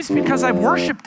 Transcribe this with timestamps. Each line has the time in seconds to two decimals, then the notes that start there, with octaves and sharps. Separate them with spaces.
0.09 G2
0.17 F2
0.24 E2
0.33 F2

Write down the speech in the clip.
it's because I've worshiped